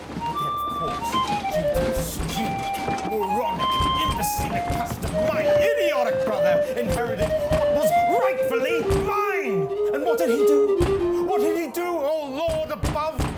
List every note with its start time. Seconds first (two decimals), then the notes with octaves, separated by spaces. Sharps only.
0.20 A#5
0.34 D6
1.00 A#5
1.12 C6
1.27 G#5
1.43 G5
1.52 D#5
1.62 D5
1.74 C5
2.35 G5
3.19 A#5
3.28 G#5
3.42 A#5
3.58 C6
4.14 A#5
4.19 G#5
4.51 F5
5.13 D#5
5.34 D#5
5.43 D5
5.94 D5
6.06 C5
6.31 C5
6.37 D5
6.66 C5
6.76 D5
6.86 C5
6.97 A#4
7.07 C5
7.18 D#5
7.28 D#5
7.39 D5
7.48 D#5
7.59 D5
7.80 D#5
7.90 F5
8.21 C5
8.37 C5
8.51 A#4
8.60 C5
8.69 A#4
8.83 G4
9.14 G4
9.22 G#4
9.32 G4
9.44 G4
9.69 G4
9.75 G#4
10.00 C5
10.06 A#4
10.18 C5
10.27 A#4
10.37 G#4
10.67 G4
10.76 F4
10.86 G4
10.99 F4
11.29 G#4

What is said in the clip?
But then, of course, due to stupid, moronic, imbecilic custom, my idiotic brother inherited what was rightfully mine. And what did he do? What did he do, oh Lord above?